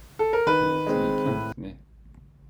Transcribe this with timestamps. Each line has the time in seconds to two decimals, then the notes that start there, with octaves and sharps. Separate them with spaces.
0.19 A4
0.33 A#4
0.47 D#3 B4
0.87 G#3 C4
1.26 A2